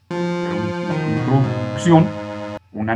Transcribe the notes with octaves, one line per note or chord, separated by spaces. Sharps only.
F3
D#3
B2
G#2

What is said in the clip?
que era una, una introducción, una